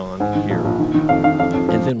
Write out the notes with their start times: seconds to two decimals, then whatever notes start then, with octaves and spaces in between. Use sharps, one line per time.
0.20 G#2
0.35 D#3
0.50 A#1
0.65 A#1
0.79 D#3
0.94 D#3
1.09 F2 F5
1.24 D#3 F5
1.40 F2 F5
1.54 F2
1.69 F3